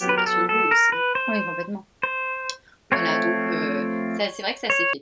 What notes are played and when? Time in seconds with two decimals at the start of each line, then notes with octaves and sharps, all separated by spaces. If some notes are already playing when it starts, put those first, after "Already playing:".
Already playing: F#3 B3 G4
0.09 B4
0.18 A#4
0.26 A4
0.49 A4
0.71 A#4
0.92 B4
1.15 C5
2.03 C5
2.92 F3 A3 C4 C#5
4.70 C#5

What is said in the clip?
c'est une question de goût aussi. hein. Oui, complètement. Voilà, donc euh, ça, c'est vrai que ça s'est fait